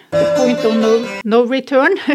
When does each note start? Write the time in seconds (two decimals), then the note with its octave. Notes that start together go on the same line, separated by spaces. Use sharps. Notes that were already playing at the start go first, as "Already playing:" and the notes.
0.12 E3 D5
0.35 D4
0.58 C4
0.81 B3
1.03 G3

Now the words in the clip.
the point of no, no return,